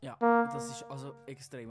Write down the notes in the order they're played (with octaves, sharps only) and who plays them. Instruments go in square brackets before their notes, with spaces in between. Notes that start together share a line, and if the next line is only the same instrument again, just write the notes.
[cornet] A#3